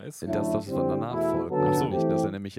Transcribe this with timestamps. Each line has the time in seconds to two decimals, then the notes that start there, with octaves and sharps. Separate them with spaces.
0.24 F#2 D3 F#3 A3 E4
0.66 D3 G3 C4 E4
1.08 E2 B2 A3 E4
1.50 D3 F#3 B3 F#4 A4
1.91 E3 A3 C4 G4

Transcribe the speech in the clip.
ist? Das, das, was danach folgt, natürlich. So. Dass er nämlich,